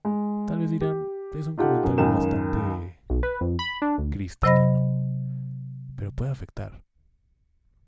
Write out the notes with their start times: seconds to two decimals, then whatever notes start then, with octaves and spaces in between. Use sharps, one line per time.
0.05 G#3
0.81 G4
1.58 D#4 F4 G4 A4 F#5
1.83 F#2
1.98 C#2 F#2 D#3 G5 E7
3.10 B1
3.23 B4
3.41 F2
3.59 B5
3.82 D4
3.98 D2
4.43 C3 F#3 C5 D#5 B5 A#6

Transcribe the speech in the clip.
Tal vez dirán, es un comentario bastante cristalino, pero puede afectar